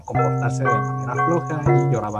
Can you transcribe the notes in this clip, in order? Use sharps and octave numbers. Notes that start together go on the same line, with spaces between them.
C3 A#4 D#5 F#5
G#4 C#5 F#5 C#6
G#4 C#5 F#5 C#6
C#3 F4 A#4 D#5 F#5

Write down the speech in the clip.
comportarse de manera floja y lloraba